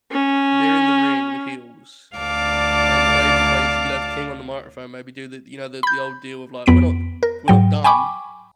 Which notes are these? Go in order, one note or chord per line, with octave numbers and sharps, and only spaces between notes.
C#4
D2 D5 F5 A5 D6
B5 G6
F2 B3 B6 D7
A#4
G#2 F#3 G5
G5 G#5 B5 C#6 D6